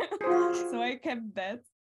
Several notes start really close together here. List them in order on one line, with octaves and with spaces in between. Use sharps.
G#4 C5 F4 F#4